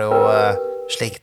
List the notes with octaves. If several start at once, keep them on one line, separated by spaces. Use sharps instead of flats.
G4 A#4 B4 G5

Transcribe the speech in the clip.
det jo eh, slik,